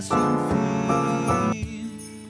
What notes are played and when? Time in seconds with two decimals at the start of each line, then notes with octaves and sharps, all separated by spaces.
0.10 D3 F3 G#3 B3 D6 E6
0.49 C#3 F#3 A3
0.89 C#3 F3 A#3 D6 E6
1.28 A2 F#3 B3 D6 E6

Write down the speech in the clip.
sin fin.